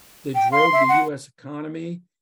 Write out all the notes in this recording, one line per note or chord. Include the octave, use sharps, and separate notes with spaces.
G5
F5 C6
E5
F#5